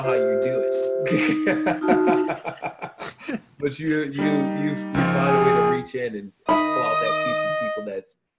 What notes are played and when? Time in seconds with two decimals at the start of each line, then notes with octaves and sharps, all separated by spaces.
0.03 F4 G4 C5 E5
1.10 D#4
1.81 D#4 F4 F#4 A5
4.19 G3 A#3 D#4
4.94 C#2 D#3 F3
5.27 G#4
6.49 D#3 D#5 E5 B5 D#6